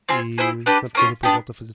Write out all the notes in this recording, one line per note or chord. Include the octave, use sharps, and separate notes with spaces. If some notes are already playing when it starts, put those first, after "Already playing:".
C4 F4 G#4
E4 G#4 C5
D4 G4 B4
A#3 C#4 F4
B3 D4 G4